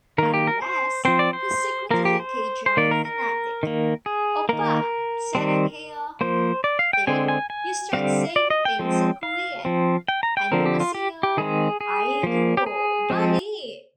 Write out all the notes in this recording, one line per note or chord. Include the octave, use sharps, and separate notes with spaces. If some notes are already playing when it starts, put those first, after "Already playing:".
D#3 A#3 A#4
G4
A#4
C5
F3 C4 C5
D5
C5
F3 A#3 A#4
G4
C5
C5
D#3 A#3 D5
A#4
A#4
D#3 A#3
G#4
D#3 A#3 A#4
D#3 G3 C4
F3 A#3 C5
D5
F5
G5
D3 G#3 C4 G#5
G#5
G#5
D3 G3 C4 F5
D5
D#5
G5
F3 G#3 C4
F5
F3 C4
G5
A#5
G5
D3 F3 C4 A#4
G4
F4
G4
G4
D#3 G#3 C4 G#4
G#4
F3 A#3
G4
G#4
F3 G#3 C4